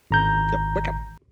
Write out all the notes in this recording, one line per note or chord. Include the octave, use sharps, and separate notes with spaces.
G#1 A#5 G6